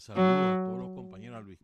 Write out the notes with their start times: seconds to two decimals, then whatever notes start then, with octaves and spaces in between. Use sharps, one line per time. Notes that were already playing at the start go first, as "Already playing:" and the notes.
0.16 F#3